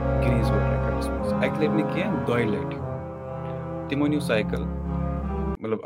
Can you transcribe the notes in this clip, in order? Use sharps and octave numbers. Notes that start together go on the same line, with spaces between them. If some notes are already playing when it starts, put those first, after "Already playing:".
Already playing: C2 C3 A#3 C#4
A#3 C#4
A#3 C#4
E2 C#3 G#3 C4
G3 A#3
E3 G3
E2 C3
E3
C#3 F3
C#2 C#3
C#3 F3
E3 G3